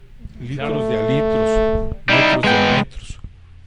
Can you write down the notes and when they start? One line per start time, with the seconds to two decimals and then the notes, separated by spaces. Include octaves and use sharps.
0.62 A3
2.09 G3 D#4 E4
2.44 G#3 B3 G5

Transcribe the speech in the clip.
litros de a litros, metros de a metros.